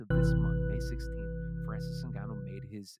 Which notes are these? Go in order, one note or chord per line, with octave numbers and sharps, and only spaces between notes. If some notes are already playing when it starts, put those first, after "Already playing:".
A1 C3 E3 B4 F#6